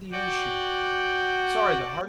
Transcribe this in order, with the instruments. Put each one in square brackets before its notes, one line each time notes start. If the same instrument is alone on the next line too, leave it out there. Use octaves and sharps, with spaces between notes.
[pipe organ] F#4 D5 F#5 G5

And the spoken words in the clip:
the ocean. Sorry, the heart